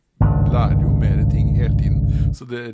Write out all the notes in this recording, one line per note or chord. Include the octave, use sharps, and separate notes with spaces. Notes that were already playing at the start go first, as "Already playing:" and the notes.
G#1 C#2 G2